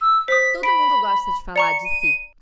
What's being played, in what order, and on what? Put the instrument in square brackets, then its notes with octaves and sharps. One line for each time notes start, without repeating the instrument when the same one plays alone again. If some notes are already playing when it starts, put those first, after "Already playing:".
[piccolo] E6
[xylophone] C5 D#6 [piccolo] B6
[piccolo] B5 [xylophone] B6 D7
[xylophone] D5 A#5 C#6 [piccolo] C#7
[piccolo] D#7